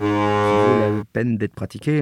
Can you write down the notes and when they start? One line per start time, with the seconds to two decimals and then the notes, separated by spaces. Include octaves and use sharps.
0.01 G#2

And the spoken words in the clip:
qui vaut la peine d'être pratiqué.